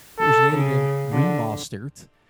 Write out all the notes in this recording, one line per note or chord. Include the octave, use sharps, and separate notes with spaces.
A4
C#3
D3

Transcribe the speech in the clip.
de originele game remastert,